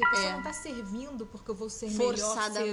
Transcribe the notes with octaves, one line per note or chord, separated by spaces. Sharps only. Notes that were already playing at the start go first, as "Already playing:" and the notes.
B5 F6